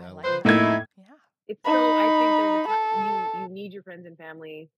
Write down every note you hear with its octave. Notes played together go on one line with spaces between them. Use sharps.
F3 B4 C5
F2 A2 A#3 D#4 E4 G#6
D#4 B5
A4